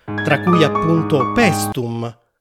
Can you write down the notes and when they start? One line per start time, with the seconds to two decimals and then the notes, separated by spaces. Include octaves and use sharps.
0.08 G#2
0.18 G#6
0.30 A6
0.47 D6
0.52 G#3 D#6
0.75 C#6
0.97 G#2
1.20 C#6
1.42 G#2 G5